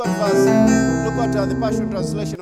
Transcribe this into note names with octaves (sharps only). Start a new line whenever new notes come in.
E3 F#3
G3
C3
A3
C2
C4
E3
C3
E2
A3
D#3